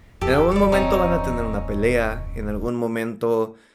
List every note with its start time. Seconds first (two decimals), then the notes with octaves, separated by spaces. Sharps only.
0.21 D1 F2 G4 A4
0.52 A4 D5
0.72 C4 C#4 D#4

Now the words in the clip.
En algún momento van a tener una pelea, en algún momento